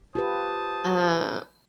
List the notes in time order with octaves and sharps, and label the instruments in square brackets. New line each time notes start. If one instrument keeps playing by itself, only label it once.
[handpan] F4 G4 B4 [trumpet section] C5 A5 D#6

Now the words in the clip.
uh,